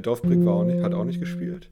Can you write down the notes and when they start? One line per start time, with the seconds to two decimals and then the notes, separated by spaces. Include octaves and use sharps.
0.24 F3